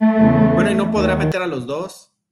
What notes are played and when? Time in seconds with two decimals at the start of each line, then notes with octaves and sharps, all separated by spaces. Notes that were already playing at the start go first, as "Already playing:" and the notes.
Already playing: A3
0.19 E2 C#3 E3
0.95 D#2 D#3